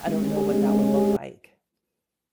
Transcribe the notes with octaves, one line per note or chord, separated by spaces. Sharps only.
G#3
C#4
G#4
G#3
G#3
C#4
G#4